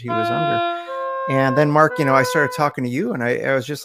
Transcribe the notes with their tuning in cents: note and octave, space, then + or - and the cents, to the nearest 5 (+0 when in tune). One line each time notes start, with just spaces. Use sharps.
F4 -25
C5 +30
B4 +25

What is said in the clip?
he was under. And then Mark, you know, I started talking to you, and I, I was just